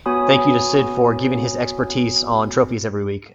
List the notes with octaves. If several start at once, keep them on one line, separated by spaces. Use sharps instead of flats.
B3 F#4 C#5 G#5 B5 D#6